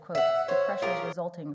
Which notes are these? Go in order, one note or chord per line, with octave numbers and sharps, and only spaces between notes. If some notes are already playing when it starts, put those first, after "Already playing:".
E5 F#5
C5 C#5
F4 G4 G#4 A#4